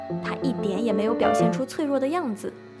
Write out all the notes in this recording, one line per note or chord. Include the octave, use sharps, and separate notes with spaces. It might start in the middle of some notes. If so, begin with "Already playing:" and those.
Already playing: E5 G5
F3
A3
F3
A3
D4
A3
D4
A3 D5 F5
F3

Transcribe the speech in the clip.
它一点也没有表现出脆弱的样子，